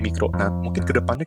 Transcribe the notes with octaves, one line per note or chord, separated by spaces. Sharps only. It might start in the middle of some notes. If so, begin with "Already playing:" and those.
Already playing: E2
F2
F2